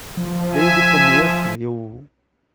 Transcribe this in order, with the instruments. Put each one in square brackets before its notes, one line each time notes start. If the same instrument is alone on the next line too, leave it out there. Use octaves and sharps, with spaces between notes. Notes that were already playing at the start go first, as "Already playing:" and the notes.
[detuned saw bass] F3
[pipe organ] E5 G#5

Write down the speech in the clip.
desde o começo. Eu